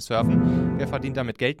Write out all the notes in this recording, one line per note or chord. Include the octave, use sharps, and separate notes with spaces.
A1 E2 C3 F3 A3 B3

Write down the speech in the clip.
surfen, wer verdient damit Geld?